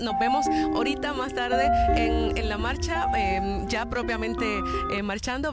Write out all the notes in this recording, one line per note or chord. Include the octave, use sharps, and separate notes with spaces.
A#3 G5
D#4 G4
C4
G4
A#3 F5
D#4 G4
A#3
F4
A#3 G5
G4
A#3
F4
C4 D#6
D#6
G4 D#6